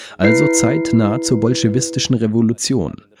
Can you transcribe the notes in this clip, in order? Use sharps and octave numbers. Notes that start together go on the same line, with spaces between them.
E4 B4 C7